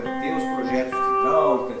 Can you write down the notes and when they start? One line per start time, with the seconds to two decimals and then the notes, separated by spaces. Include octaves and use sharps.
0.06 C4
0.92 G4